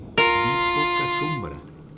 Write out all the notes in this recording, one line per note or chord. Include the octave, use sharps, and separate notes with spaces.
F4 A#4